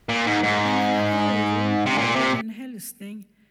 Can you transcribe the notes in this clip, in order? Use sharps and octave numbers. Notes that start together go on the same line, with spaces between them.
A#2
G#2
G#2
C3
A#2
C3